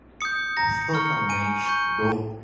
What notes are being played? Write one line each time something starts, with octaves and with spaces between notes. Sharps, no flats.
D#6 G6 C#7
A#5 A#6
C#7
C#6 F6
C#7
G#5 D#7
C#6 G6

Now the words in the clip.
mas totalmente do